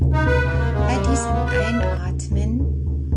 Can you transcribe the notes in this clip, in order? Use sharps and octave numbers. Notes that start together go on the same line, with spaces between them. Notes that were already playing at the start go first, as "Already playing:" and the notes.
D#4
B4
E3
A#3
G#3
G3
A#3
B3
B4
E5
F#3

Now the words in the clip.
Bei diesem Einatmen